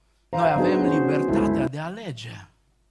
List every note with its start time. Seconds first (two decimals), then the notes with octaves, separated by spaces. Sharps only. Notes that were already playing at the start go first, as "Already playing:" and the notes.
0.33 C5 F5 A#5
0.56 F#3 B3 D4 D#4 F#4 G#4
0.82 C#4 C5
1.28 G1 C#2 E4 A4